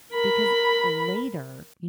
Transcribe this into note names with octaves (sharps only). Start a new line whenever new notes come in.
A#4 B5